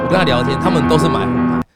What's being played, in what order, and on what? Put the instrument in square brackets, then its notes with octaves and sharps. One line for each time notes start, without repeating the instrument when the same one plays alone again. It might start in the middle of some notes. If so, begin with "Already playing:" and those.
Already playing: [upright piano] E2 C4 C5
E2
E2
E2
E2
E2
G3
B2
E2